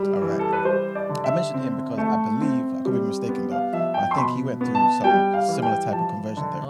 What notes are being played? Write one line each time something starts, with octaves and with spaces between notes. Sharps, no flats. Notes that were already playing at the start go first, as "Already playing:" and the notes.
Already playing: G3
E3
A4
B4
G3 C5
D5
D3
E5
C4
A3
C4
G3
B3
F5
F3 E5
G5
C6
B2 B5
B3
A5
G3 G5
F5
E3
G5
F3 A5
D3